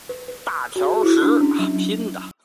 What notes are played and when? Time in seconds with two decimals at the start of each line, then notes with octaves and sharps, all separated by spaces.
0.09 B4
0.28 B4
0.76 F#4
0.85 G#4
0.94 F#4
1.03 E4
1.22 D4
1.41 C#4
1.59 F#3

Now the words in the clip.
大条石啊拼的，